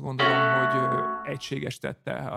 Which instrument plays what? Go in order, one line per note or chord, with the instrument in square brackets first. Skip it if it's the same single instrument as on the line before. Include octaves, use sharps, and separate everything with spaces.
[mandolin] A3 C#4 F#4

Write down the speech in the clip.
gondolom, hogy egységesítette